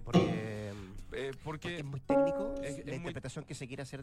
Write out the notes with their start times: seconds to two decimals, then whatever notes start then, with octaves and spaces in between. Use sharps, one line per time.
0.14 B2 D#3 F3
2.10 C#4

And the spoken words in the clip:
Porque, Eh, porque porque es muy técnico es- es la muy- interpretación que se quiere hacer